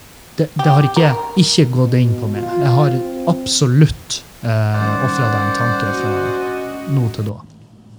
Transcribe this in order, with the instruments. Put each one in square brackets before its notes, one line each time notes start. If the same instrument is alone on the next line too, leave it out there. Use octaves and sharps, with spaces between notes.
[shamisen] G4
A#4
[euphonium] B2
F4
C4
[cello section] D#3 G3 [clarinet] C#4 [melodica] C5 D5 F#5
[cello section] F#4 D#5